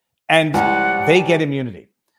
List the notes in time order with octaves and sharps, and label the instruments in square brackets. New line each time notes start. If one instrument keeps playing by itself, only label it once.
[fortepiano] C#2 [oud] F3 G3 E4 [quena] F#5